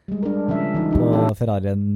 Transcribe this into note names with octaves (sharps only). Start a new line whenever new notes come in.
G3 G#3
D4 A#4
C#3 F3 C#4 E5
E3 D#4
D4 D#4 G4
C4 E4 A4 C5 F5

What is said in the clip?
på Ferrarien